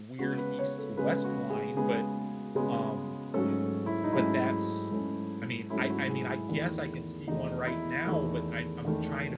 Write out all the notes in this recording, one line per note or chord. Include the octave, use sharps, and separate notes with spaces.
C#3 G#3 B3 F#4
B4
C#5
A4
C#3 G#3 B3 B4
F#4
G#4
C#3 G#3 B3 G#4
C#3 G#3 B3
G#2 F#3 A3 C#4 A4
E4
D#4
G#2 F#3 A3 C#4 E4
G#2 F#3 A3 C#4
G#2 F#3 A3 C#4 E4
F#4
G#4
E4
E2 D#3 A3
E2 D#3 A3 D#4
E4
E2 D#3 A3
E2 D#3 A3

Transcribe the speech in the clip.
weird east west line, but um but that's I mean, I I mean, I guess I can see one right now, but I I'm trying to